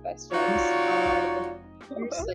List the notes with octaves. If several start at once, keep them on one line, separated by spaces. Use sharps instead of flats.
D#4 F4 F#4 C#5 D5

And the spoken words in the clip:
questions. Uh, but like,